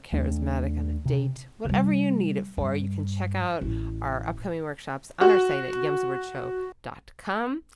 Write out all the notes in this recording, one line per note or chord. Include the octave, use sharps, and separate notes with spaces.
D#2 A3 D4
C3
C3 G3
G2
A1
F#4